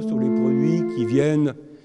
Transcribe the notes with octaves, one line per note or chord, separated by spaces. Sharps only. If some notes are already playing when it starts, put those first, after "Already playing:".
Already playing: A3
F4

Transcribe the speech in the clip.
sur les produits qui viennent